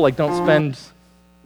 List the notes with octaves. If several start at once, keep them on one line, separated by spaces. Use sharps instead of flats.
F3
F3